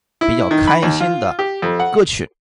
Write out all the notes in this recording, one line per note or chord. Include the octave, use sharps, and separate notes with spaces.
E4
D#3
B5
D#2
F4
G4
F2
F#5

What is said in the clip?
比较开心的歌曲，